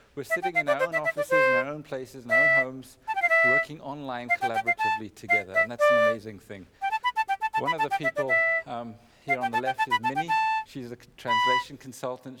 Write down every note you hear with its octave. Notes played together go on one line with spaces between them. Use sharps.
E5
G5
F5
D5
C5
E5
E5
D5
C5
E5
A5
G5
F5
E5
F5
G5
G5
F5
A5
F5
E5
D5
G5
A5
B5
A5
G5
A5
A5
B5
A5
G5
E5
D5
E5
F5
G5
A5
G5
A5
B5
A5
G5
A5
B5